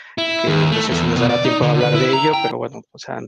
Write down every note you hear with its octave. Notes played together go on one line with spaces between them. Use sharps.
E4
D#2
A3
E2
B2
D5
D#4
D3
B4
E4
A#5
G5